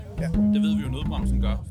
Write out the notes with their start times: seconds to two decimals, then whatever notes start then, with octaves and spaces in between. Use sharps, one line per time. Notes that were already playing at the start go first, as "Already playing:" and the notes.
0.18 E3
0.34 G#3
0.85 C2
1.01 D#2 A3
1.18 A#1 G3